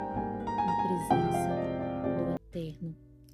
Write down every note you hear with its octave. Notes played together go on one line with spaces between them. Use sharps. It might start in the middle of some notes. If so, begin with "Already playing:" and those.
Already playing: G#2 G3 A#3 C5 D5 G5 G#5 A#5
G#2 G3 A#3 G#5
A#5
G#5
A#5
G#5
F2 C3 F3 G#3 C4 G5
F5
D5
D#5
D5
F2 C3 F3 G#3 C4 D5
C5